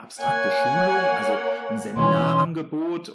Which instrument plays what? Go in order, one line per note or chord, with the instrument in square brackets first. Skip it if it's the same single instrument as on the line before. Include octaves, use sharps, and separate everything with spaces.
[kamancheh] A#3 F#5 [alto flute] C#5 [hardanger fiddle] G#5
[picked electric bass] B2 D#3 E3 [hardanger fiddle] C#4 [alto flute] C6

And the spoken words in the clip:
abstrakte Schulung, also ein Seminarangebot